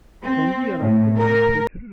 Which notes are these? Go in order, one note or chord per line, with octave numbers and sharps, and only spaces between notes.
C4
A2
A#4